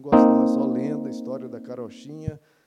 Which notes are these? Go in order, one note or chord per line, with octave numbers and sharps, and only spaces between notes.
A#3 C4 D#4